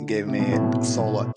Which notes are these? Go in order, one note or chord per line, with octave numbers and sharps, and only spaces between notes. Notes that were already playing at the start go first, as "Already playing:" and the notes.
Already playing: D3
C3
B2
A2
B2
B2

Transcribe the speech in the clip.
gave me solo